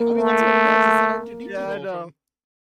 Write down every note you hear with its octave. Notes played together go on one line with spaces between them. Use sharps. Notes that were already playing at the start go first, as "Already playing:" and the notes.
Already playing: A#3
A3